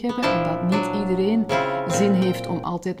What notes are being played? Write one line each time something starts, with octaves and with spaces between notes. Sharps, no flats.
B3
A#2 F3 D4 E4 G5 A5
F#3 D4
C#3 C4 E4 F4
A#2 C4
G5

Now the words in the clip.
hebben en dat niet iedereen zin heeft om altijd